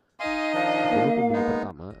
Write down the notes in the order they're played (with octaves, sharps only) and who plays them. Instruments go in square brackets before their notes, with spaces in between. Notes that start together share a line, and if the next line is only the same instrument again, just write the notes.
[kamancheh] D#4 D#5 [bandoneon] F5 G#5 C6
[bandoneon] D#3 F3 D4 [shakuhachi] F5
[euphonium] A#3
[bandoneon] G#3 B3 D#4